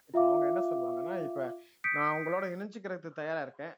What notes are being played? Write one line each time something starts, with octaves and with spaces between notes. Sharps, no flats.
F4 E5 F5 D6
D#6 G6 B6 C#7 D7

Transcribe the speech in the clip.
இப்ப அவங்க என்ன சொல்லுவாங்கன்னா இப்ப நான் உங்களோட இணைஞ்சுக்கிறதுக்கு தயாரா இருக்கேன்.